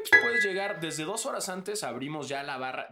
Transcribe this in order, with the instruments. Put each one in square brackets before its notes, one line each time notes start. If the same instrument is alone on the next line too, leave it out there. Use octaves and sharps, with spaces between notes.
[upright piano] G#6 B6